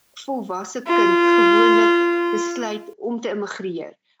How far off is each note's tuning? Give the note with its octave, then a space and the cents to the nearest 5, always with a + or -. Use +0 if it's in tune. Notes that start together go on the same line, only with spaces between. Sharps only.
F4 -20